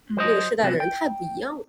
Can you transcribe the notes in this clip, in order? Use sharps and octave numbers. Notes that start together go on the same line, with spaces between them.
F#3 C5 D#5
C3 F#3 B3
G5